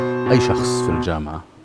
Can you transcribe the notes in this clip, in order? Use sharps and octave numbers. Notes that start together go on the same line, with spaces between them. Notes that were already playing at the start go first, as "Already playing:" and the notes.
Already playing: B2 C5
B2
B2
B2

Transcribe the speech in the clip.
أي شخص في الجامعة